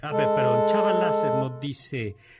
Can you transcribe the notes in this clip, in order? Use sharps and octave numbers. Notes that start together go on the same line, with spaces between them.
G#3 A4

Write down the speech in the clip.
A ver, perdón, Chava Láser nos dice